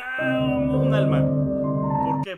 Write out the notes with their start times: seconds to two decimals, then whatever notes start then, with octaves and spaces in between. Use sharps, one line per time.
0.18 C3 D#5
0.37 D2
0.47 D5
0.56 D2
0.73 G3 C5
0.92 C3
0.98 D#5
1.09 D2 D5
1.27 D2 D5
1.46 G3 D5
1.64 C3 C6
1.81 D2 A#5
1.90 A5
1.99 A#5